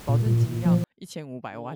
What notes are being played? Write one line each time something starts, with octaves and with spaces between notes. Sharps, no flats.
A#2
A#2
F3